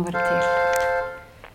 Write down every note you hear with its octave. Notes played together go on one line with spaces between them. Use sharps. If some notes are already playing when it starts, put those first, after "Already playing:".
A4 C5 F5